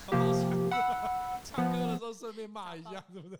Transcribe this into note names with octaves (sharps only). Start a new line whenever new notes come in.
C3 F3 A#3 G4
F#5 B5 E6
F3 B3